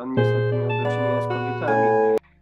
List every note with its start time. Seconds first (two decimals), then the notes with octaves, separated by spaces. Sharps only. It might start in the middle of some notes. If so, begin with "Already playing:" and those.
0.17 A#2 G#4 C5
0.52 D5
0.69 A5
0.85 B3 D5
1.30 F#4
1.68 A2 A4 G#5